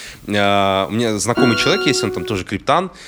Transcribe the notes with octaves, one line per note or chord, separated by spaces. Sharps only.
B3 E4 F#4 F6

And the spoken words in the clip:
Э, у меня знакомый человек есть, он там тоже криптан.